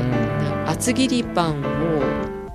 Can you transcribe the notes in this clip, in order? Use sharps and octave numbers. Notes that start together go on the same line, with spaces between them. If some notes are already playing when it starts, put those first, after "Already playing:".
Already playing: D3
A3 D4 G4
D3
A3 D4 G4
E3
A3 E4
E3
A3 E4
D3
A3 D4 A4 C5
D3
A3 D4 A4 C5
G3